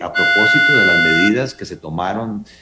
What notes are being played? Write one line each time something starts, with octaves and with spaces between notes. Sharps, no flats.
F5 F#6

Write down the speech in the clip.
a propósito de las medidas que se tomaron